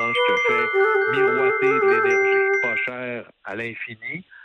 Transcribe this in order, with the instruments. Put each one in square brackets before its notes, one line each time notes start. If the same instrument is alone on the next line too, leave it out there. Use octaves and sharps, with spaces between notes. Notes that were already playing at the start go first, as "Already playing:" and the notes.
Already playing: [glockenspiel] D6 C7
[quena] B4 [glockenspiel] G7
[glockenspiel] C7
[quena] B4
A4
[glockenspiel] F#6
[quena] G4
[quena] A4 [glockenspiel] F#6
[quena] G4
[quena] A4 [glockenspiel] G6
[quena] G4
[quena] A4 [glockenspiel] C7
[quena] G4
[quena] A4 [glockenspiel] C7
[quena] G4
[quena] A4 [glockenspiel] C7
[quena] G4
[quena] A4 [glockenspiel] G6
[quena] G4
[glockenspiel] C7
G6
C7